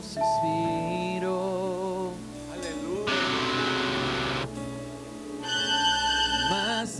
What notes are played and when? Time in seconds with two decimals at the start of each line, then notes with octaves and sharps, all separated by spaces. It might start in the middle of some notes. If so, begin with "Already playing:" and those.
0.17 E5 A5
3.08 C3 F#3
5.45 A5 F#6 G6